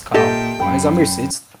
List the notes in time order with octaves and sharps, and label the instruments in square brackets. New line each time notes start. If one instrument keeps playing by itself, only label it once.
[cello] A#2 G5 [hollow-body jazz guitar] G4 D#5 E5 [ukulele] A4
[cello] F#2 [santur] G5 B5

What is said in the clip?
carro. Mas a Mercedes,